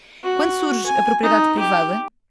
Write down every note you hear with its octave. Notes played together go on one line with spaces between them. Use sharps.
F#4
G#5
D#4
G4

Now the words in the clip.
Quando surge a propriedade privada,